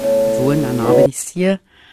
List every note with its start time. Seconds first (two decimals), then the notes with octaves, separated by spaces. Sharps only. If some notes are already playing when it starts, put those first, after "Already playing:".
Already playing: C#3 A3 B3 E4 A5
0.83 B2 F#3 B3 E4 B4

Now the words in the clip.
woon daar naby die see.